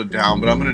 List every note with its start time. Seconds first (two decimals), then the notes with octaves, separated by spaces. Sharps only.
0.10 F#3
0.28 A#1
0.45 A#1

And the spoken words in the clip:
it down, but I'm gonna